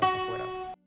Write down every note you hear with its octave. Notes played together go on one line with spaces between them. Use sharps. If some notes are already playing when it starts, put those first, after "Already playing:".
F#4